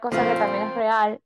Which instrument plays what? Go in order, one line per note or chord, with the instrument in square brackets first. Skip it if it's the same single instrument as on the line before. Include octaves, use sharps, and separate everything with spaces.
[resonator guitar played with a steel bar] A#2 F3 [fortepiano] A3 F4 [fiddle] C4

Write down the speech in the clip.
cosa que también es real